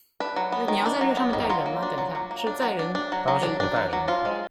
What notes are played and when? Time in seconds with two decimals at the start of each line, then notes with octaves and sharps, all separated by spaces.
0.20 D4 B4
0.36 F#3
0.52 B3
0.68 D#3
0.86 D4
1.01 F#3
1.17 B3
1.33 D#3
1.49 F#3 F4
1.66 A#3
1.83 D4
1.98 F#3
2.15 F#3
2.31 A#3
2.47 D4
2.62 F#3
2.79 D4
2.95 D4
3.12 F#3
3.28 F#3
3.43 D4
3.60 D4
3.76 F#3
3.93 F#3
4.08 F3 F4
4.25 G#3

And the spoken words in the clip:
那你要在这个上面带人吗？等一下，是载人当然是不。带人